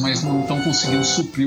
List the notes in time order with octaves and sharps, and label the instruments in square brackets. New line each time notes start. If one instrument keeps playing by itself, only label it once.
[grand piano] A1 G2 D3 F#3 [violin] F5
[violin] F#5
[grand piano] G#1 G2 E3 G3 C4 [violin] F#5